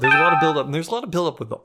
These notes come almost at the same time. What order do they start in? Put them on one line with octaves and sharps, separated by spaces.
A5 D#6 G5 E6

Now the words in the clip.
There's a lot of build up, and there's a lot of build up with the